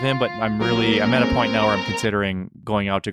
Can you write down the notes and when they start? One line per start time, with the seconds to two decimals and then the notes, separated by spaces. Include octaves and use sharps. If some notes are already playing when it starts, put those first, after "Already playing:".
Already playing: F4
0.61 F#3 A#3 A#4
0.76 F#3 A#3
0.91 A#4
1.05 A#3 C#4
1.20 G#3 C4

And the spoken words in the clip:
him, but I'm really I'm at a point now where I'm considering going out to